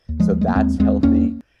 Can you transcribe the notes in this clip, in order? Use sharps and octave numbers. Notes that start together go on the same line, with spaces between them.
D#2
F3 G#3
D#2
G#3
A#3
D#2 G#3 C4
D#2 G#3 C4
D#2 A#3 C#4